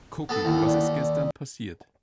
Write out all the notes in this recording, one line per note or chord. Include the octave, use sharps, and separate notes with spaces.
B3 A4
D#2 E4
D5